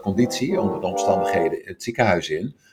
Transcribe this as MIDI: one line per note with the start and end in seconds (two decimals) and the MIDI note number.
0.14 0.37 47
0.14 0.37 52
0.14 0.37 60
0.50 0.77 51
0.50 0.77 54
0.50 0.77 55
0.50 0.77 57
0.50 0.77 65
0.50 0.77 70
0.91 1.48 57
0.91 1.48 62
0.91 1.48 67
0.91 1.48 70
0.91 1.48 71
0.91 1.48 77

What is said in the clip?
conditie, onder de omstandigheden, het ziekenhuis in.